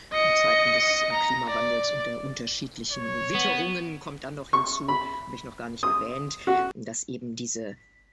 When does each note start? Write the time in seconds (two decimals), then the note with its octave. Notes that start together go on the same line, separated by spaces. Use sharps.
0.12 D#5 C#7
1.12 A#5
1.49 D5
2.92 C#5
3.34 B3
4.53 C#6
4.88 B5
5.83 D#6
6.47 F#4